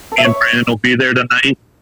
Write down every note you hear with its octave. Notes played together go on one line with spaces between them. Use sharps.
A4
E5
C#5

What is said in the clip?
Me and Brandon will be there tonight.